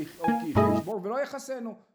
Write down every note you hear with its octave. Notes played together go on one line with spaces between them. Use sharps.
A#3 G#5
G2 B2 A3 E4 G#4 D#5